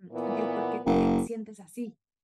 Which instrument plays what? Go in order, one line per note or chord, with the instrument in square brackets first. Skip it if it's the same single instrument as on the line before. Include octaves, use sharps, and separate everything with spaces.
[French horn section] A#2 E3 B3
[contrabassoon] F#1 [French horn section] A#3